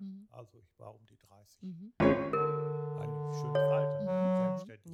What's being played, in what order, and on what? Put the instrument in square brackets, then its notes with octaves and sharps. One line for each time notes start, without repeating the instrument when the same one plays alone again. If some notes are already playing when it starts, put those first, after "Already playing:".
[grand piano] G#1 C#5 [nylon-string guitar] G#3 C#4 F4
[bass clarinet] D3 [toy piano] A#4
[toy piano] C#5
[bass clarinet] F#3